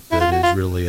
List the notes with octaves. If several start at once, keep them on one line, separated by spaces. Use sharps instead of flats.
E4
F4
F#4
F4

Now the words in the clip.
that is really